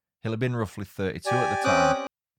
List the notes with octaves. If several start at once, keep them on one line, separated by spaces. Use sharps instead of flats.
G4 D5 G#5
C4 C#4 G5 D6 D#6 F#6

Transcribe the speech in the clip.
He'll have been roughly 32 at the time.